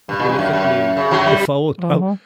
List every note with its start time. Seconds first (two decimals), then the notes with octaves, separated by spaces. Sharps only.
0.09 G2
0.20 A#2
0.29 G2
0.39 F#2
0.53 F#2
0.97 C#3
1.11 F#2 F#3
1.26 G3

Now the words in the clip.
את הולכת להופעות, אוהו.